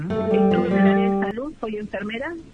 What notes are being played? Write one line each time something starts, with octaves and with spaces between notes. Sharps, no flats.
A3
G3
F3
G3